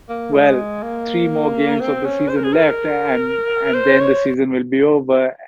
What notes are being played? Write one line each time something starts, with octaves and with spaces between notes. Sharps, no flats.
A#3
G#3
A#3
C4
C#4
C5
A#4
G#4
A#4
C5
C#5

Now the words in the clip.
well three more games of the season left and and then the season will be over.